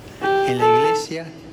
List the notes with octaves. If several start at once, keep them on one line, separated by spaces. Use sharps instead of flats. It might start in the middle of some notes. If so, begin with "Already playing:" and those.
G4
A4